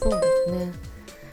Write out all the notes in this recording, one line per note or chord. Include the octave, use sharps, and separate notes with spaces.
C5
D#5
C5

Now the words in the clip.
そうですね。